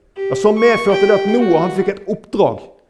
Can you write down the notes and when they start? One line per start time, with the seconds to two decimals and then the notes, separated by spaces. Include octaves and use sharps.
0.16 G4
0.58 C#6
0.91 G4 G5
1.39 F#4